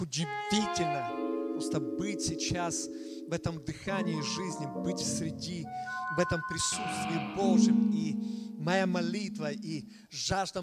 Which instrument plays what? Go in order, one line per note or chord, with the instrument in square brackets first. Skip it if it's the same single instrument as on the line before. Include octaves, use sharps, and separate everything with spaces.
[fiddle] G#4
F4
[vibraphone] C4 D#4 E4 G#4 A4 C#5
[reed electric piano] D#3 G#3 A3 C#5 C6 A6
F#3 A3 A4
A#5 C6 D6
F#3 D#4 F5
C4 A#4 C#5 D5
D2 G2 C3 A3
[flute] F#5
[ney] C6 [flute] F#6
[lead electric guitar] F#2 [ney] D#4 [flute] F#5
[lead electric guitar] C#2
[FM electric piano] G#3 A#3